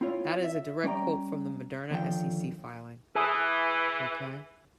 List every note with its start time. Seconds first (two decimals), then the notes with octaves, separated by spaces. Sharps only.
0.01 C4 E4 F4 C#5
0.44 E5
0.84 G3 C#4 D5 G5 A#5
1.91 D#2 D3 F3 G5
3.15 E3 G#4